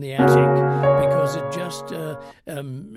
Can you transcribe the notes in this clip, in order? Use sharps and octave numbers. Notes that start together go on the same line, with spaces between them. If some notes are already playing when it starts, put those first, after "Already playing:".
C#3 A#3 C#4 F#4
C#5